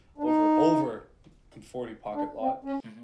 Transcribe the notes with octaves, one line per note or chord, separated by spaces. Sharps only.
D4
D#4
D4
C4
C#4